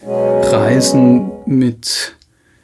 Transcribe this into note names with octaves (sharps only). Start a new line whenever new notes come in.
B2 F#3 G#3 C#4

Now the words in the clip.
Reisen mit,